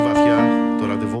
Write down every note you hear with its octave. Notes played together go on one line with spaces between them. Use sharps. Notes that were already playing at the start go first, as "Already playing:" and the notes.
Already playing: D4
D4
A#3